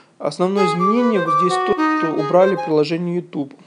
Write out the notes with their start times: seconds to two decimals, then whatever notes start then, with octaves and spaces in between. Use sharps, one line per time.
0.56 G#4
0.79 D6
0.96 B4
1.14 C5
1.26 D6
1.49 F#4
1.76 D#4
2.17 G#4
2.38 C5
2.57 G#5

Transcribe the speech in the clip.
Основное изменение здесь то, что убрали приложение YouTube.